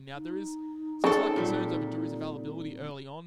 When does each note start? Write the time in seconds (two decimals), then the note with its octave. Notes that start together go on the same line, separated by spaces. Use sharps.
0.15 D#4
1.04 C#3 C4 D4 A4 A5
1.36 A#2 G3